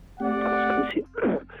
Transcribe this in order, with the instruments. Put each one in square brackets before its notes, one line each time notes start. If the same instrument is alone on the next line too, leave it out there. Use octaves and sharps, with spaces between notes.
[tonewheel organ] A3 C4 G4 [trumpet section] D5 F#5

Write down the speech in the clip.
Hva skal vi si